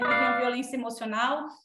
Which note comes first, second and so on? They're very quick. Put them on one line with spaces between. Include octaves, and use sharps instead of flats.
B4 D#5 D5 F5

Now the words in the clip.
Eu vivi uma violência emocional,